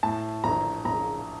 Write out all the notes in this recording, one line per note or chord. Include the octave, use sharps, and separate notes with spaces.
A2 A5
A#1 A#5
A#1 A#5